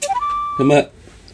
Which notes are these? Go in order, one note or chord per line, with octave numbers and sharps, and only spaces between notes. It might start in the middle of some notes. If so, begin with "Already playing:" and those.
D5
G5
B5
D6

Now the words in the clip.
葛么